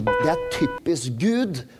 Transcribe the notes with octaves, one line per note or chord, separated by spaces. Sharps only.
B4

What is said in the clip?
det er typisk Gud